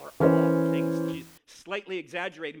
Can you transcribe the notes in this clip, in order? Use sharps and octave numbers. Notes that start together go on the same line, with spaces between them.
E3 C#4 A#4 C5